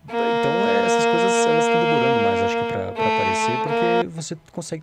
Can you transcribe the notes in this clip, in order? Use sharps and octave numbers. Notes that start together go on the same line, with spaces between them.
A#3
A3
A#3